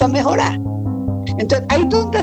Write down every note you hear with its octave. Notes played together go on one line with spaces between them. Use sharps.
G#2 C#4
G#2
G#2
G#2
G2 C4
G2
G2
G2
F2 A#3
C4
F2 A#3